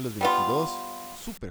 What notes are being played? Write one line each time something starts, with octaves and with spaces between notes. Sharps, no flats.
G3 B3 F4